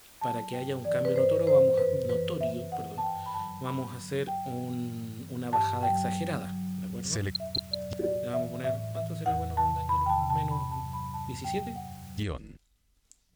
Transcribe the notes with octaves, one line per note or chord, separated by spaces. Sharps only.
F#3 A5
G2 G5
E3 D5
B4
G2 C5
E3 C5
F#2 B4
E3 B4
F#2 E5
E3 F#5
A5
G2 G5
B5
D3 F#3 A5
G2 B5
D3 F#3
G2 G5
E3
G2
E3
G2 A5
D3 F#3 G5
G2
D3 F#3
E2
B2 F#3
E2 E5
B2 F#3 D5
A2 D5
E3 E5
A2 E5
E3 E5
E2 F#5
C3 E3 A5
E2 B5
G5
A5
C3 E3
A5
G2 B5
A5
F#3
B5
G2 A5
F#3 G5
F#2 F#5
F#3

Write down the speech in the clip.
Para que haya un cambio notorio, vamos a, notorio, perdón, vamos a hacer un- una bajada exagerada, ¿de acuerdo? Select. Le vamos a poner, ¿cuánto será bueno, don Daniel? ¿Un menos 17? Guión.